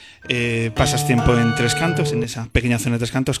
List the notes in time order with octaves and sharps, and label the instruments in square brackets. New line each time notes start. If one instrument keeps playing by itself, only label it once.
[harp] D#2 A#3 G6
[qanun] D3 D#5 [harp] G#4 A#6
[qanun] A#3 [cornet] F#5
[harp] A3 B3 A#4
E1 A2 D3